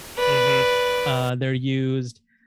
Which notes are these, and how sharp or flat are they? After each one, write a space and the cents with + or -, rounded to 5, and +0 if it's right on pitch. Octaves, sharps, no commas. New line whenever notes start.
B4 +0 D5 +0